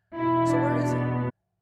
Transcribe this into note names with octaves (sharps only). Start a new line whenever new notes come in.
E2 B2 E4
D4
B3